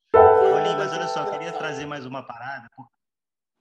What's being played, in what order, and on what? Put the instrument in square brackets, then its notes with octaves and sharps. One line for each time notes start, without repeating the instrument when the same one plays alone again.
[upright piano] A4 B4 E5 F#5 G5